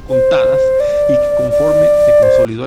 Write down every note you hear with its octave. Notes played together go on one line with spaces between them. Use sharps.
C5
D5
D5
C5